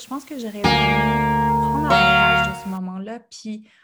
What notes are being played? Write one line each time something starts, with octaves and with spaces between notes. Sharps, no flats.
D2 A#3 G#5
F#3 F5